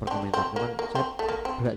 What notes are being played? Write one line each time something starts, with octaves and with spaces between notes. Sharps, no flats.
C4
D4
C4
A#3
A#3
C4
A3
A#3
C4